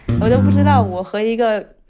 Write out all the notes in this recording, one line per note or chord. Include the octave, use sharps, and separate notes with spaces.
A#2
F2
A#2
G2